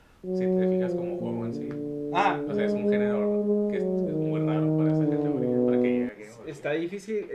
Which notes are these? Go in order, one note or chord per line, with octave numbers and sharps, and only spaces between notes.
F#3
F3
A#2
D3
G#3
G#3
G#3
F#3
D#3
D3
B2